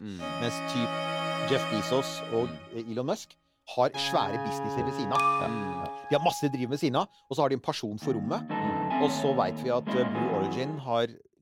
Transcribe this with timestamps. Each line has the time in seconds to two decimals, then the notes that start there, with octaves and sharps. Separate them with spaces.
0.20 E3 C#4 D#5
3.94 C#3 G#5
5.15 D6 D#7
8.02 D#2
8.49 F#2 D3 A3 B3 D#4 A4
8.90 C4 E5 G#5
9.07 D#2 A3 C#5
9.87 G#3 A#3 C#4 E4 F4 D#5
10.15 F2 E3 F#3 B3 G#4